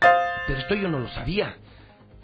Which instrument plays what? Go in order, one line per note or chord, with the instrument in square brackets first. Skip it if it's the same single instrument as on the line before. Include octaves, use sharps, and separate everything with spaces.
[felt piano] C5 F5 D#6 A6